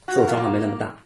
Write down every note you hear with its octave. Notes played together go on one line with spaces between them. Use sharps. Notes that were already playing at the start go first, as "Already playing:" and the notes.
F#4
A#4
F4
A#3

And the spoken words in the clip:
受伤害没那么大。